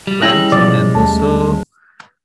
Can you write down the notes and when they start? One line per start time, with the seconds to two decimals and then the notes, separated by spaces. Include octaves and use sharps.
0.07 G3
0.22 G3 G#3 C#4 E4 G5 E6 A#6 F#7
0.52 B2 F3 F#3 D5
0.95 D#2 A3 A5